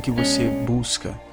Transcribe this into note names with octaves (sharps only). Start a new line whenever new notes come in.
B2 G#3 C#4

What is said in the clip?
que você busca